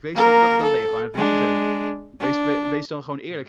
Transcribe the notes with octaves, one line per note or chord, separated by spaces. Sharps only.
A#3 A#4
A4
G#3 D4
D4